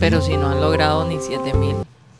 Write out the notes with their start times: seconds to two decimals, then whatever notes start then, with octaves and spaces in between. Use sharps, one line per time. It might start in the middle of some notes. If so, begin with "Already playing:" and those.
Already playing: F2
0.12 C4
0.32 G4
0.52 C4
0.72 B4
0.93 C4
1.13 G4
1.33 C4
1.53 G2 A4